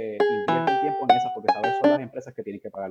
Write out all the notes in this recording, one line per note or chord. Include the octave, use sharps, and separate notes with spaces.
G#4
E3
G4
F#5
G#5
G4
D4